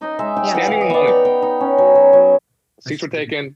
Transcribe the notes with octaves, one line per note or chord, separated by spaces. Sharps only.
D#4 D#5
G#3 E5
D#4 G5
E3 F#5
E3 F5
D#5
B3 D5
D#4 G5
B3 G5
D#4
C#4
F#3
F#3
F#3